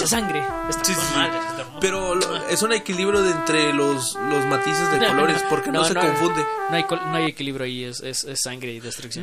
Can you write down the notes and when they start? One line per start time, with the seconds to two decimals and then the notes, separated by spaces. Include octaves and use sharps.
0.20 G4
0.51 E4
1.73 D4
2.93 E4
4.15 G4
5.97 A4
6.28 A4
6.58 G4
6.88 F#4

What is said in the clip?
mucha sangre. Está Sí, con sí, madres, está. Pero lo- es un equilibrio de entre los, los matices de No, colores, no, porque no, se confunde. No hay, no hay equilibrio ahí, es, es, es sangre y destrucción.